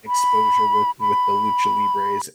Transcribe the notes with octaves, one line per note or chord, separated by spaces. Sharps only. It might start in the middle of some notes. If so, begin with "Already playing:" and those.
B5
B5